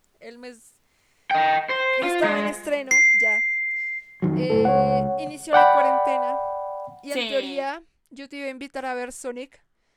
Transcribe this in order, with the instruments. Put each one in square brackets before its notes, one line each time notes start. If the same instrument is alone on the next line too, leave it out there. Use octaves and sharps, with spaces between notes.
[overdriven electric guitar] D#5 G5
C5
F4
G#3
[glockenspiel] C7
[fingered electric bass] F2 D#3 F#3
[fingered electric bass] F#1 A2 [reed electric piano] A4
[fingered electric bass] C#2 [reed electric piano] C#5 F#5
[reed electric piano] D5 F#5 G5 B5